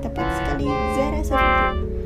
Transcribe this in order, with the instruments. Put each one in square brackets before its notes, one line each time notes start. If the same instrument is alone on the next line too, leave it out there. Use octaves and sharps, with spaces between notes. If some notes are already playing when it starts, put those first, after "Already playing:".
[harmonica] E3 F3 F#5
G4 C5
[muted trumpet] C4 [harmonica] D5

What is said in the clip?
tepat sekali. Zara sedih